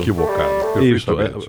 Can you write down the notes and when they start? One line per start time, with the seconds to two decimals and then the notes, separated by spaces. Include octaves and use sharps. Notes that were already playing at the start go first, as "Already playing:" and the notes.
0.18 A3
0.28 G3
0.62 A3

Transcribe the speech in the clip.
equivocada. Perfeitamente.